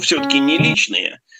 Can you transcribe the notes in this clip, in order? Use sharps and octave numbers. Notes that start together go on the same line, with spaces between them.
C#4
D#3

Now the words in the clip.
все-таки не личные–